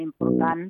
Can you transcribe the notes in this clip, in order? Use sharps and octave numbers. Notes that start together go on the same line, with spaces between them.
B1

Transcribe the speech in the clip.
important